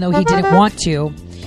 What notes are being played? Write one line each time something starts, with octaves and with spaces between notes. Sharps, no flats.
D4
A#4
G4
G4
A#4